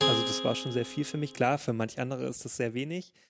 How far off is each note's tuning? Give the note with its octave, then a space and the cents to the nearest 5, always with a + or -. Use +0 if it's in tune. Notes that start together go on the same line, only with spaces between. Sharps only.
C4 +0 G#4 +0